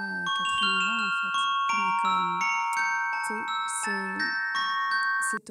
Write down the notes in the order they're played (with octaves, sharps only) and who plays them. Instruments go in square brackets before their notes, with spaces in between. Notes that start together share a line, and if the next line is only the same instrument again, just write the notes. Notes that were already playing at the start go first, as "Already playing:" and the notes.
Already playing: [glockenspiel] A5 G6
C#6
F7
G7
F6 F7
E7
F6
C#6
A#5 D7
E6
A#5 C#7
G6 C#7
A5
E6
A5 A6
G6 A#6
C#6 A#6
G6